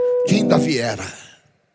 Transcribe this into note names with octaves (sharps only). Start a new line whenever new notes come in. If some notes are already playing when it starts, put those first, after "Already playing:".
Already playing: B4
C3 D#3 G3 B3